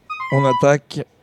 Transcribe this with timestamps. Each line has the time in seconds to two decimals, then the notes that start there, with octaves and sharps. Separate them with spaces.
0.10 D#6
0.20 C6
0.30 B5